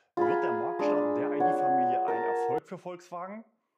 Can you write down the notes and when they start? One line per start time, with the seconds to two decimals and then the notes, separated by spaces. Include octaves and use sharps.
0.17 F4 G#4 A#5 B5
0.79 G#3 D4
1.40 C#5 F#5
2.08 A#4 A5